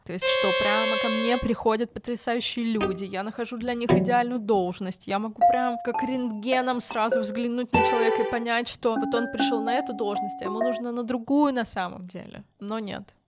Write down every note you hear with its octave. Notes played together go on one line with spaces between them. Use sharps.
C5 C#5
D#4 G4
B2 E3 F#3 G3
F5
A5
E5
A#5
C5
G4 A4 B4 A5
C#4
C#5
C#4
F#5
F#5
F#4
E5